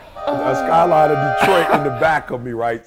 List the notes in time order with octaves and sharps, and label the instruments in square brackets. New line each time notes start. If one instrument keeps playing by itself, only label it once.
[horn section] G#4 D5 D#5 F5 G5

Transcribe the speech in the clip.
a skyline of Detroit in the back of me, right?